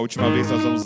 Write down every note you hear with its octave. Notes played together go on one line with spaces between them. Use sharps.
G#2 D#3 C4
D#4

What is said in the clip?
última vez nós vamos